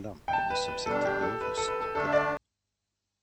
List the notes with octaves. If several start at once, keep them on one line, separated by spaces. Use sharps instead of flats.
G5
A5
B4
B4
B2 G3 D4 A4
G4
A4
B4
A4
B4
A4
D3 A3 D4 A4
E5
D5